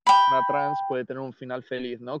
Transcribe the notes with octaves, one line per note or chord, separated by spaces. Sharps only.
G5 B5